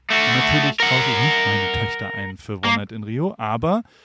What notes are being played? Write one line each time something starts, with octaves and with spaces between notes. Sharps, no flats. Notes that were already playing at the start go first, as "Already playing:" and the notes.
A3 F#4
A#4 F#5
A#3